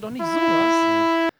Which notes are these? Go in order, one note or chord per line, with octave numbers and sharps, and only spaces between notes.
E4